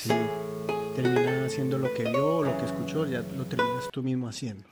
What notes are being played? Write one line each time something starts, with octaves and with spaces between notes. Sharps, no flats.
A2 E3 G#4
G#4
F#4
G#4
A4
B4
D#5
C#5
F#2 C#3 E3
B4